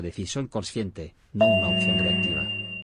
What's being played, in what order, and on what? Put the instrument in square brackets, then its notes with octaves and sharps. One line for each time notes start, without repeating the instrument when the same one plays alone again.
[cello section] G#2 F#3 [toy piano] E5 [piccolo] F7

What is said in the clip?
decisión consciente, no una opción reactiva.